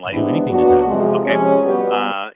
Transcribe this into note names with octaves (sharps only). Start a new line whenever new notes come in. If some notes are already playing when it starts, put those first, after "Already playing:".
C3 E3 G#3 B3 D4 E4
A#2 F#3 B3 D4 F#4
F2 C3 F3 G#3
C3 F3 G#3 C#4
B2 G3 B3 G4